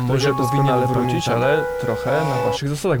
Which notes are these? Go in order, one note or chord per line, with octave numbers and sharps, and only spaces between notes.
G#4 C#5
G#5
A#4 B4 G5
C#3
B4 A5 B5